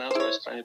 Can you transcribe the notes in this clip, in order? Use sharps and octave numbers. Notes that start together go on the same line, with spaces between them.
E4 C5 C#5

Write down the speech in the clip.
na druhej strane